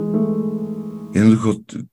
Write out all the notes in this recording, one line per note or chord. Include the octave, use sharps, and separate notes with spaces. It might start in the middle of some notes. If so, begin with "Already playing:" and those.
Already playing: E3 G#3
A3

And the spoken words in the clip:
Jednoducho